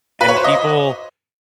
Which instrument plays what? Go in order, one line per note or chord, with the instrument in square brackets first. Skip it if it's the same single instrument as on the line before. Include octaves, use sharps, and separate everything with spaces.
[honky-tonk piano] B4
C#5
C5
D#5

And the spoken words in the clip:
And people